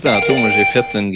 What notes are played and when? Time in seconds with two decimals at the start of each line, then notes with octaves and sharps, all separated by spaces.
0.07 F5
0.15 G5
0.22 A#4
0.30 D5
0.37 G5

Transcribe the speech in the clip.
tantôt, moi j'ai fait une